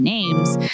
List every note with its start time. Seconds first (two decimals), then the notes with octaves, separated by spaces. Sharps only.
0.23 C#3 F3 A#3 C#4 D6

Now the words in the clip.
names